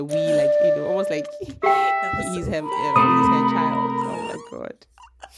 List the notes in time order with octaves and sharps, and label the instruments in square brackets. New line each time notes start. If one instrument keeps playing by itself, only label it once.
[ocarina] D5
[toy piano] G4 G5 [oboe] E5
[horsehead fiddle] A#4 [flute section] B5
[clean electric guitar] C3 A3 C4 [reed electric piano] D#6